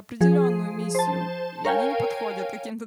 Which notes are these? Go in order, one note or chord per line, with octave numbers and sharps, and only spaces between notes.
F3 G#4
C5 A5
A#4 C#5 F5 G5 G#5